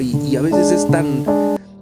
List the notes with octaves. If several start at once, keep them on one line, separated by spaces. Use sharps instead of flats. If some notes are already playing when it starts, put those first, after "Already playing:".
D3
G#3 D4 G#4 D5
D3
G#3 D4 G#4 D5